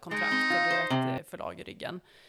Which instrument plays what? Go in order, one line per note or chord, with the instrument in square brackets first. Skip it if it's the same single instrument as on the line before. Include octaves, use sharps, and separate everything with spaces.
[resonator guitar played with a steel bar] G#3 [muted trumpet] D#4
[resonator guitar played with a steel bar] C4
F4
C5
C3